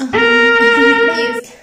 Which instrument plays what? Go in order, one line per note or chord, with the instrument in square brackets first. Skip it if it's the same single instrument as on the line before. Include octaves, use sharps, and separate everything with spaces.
[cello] A#4